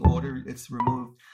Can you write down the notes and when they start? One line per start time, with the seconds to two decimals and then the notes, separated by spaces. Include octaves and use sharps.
0.04 E2 C3 E3 A5
0.80 B5
0.87 B2 A#5